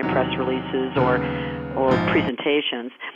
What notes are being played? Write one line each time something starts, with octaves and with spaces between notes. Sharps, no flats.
E2 C3 D#3 F#3
D#2 C#3 F#3 B3
A#1 G#2 F3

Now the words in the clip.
at press releases or or presentations.